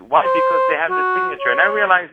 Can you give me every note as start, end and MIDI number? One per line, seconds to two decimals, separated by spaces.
0.24 0.72 72
0.90 1.32 66
1.40 1.85 73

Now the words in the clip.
Why? Because they have the signature. And I realize